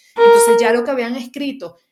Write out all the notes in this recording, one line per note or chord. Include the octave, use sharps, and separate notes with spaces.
A#4